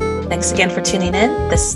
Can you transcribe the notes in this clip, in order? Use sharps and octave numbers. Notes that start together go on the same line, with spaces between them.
A4
F3
G#4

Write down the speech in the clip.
Thanks again for tuning in. This is